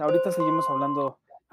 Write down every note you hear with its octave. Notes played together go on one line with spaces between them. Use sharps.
C5
C6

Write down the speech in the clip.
Ahorita seguimos hablando